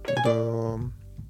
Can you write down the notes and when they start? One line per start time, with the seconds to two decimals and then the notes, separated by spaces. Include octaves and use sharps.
0.08 C#5
0.17 G#5
0.25 D5